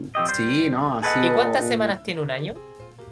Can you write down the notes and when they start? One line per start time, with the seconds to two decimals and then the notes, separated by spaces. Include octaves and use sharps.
0.15 F3 C4 G4 D#5
0.27 G3 C5
1.02 G#4 A4 B4 C5 D#5 F#5